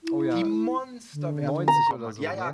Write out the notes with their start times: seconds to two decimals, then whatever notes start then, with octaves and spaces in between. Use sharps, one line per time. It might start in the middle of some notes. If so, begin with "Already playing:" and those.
0.04 E4
1.13 D3
1.68 A#5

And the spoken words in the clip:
Oh ja. Die Monsterwertung 90 bekommen oder so, Ja, ja, ne?